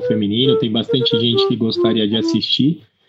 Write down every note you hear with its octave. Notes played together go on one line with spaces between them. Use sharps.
B4
A4
A#4
A#4
A#4
G4
F4
E4